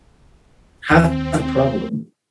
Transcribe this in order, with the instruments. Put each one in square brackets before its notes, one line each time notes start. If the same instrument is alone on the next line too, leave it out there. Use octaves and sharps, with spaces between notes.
[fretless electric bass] D#2 [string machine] C4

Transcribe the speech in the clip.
have a problem